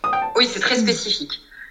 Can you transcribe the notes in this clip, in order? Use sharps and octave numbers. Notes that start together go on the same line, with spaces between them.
D#6
G5
A5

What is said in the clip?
oui, c'est très spécifique.